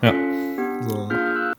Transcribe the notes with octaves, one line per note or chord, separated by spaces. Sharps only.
C#4 F4 A4 B6 C#7
B3 D4 G4
A#3 D4 F4 G#4 F6 G6
F6
E6 F#6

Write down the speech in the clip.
Ja. So.